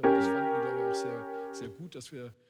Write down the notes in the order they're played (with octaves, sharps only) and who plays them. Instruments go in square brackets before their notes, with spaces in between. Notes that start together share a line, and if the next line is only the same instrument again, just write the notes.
[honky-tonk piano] C#4 G4 A#4